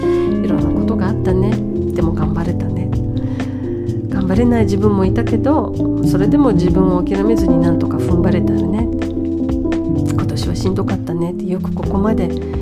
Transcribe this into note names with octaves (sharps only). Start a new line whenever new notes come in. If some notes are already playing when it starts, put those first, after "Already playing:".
F4
G#3
D4
G#3
B2
B2
G#3
F4
G#3
G#3
G#3
B2
A2
C4
C4
F4
A2
C4
A2
A2
A2
A2
D4
D4
D4
D3
D3
E2
D4
D4
E4
C4
E4
B2
G#3
E4
E4
C4
E4
C4
E4
D3
A2
A2
A2
C4
F4
G#3
F2
F2
B3